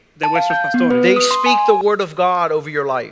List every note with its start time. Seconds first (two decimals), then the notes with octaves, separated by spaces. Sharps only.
0.23 A5
0.35 F5
0.50 G6
0.74 B3
0.91 B4
1.16 D#6
1.31 C6
1.46 G#5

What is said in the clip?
de vuestros pastores, They speak the word of God over your life.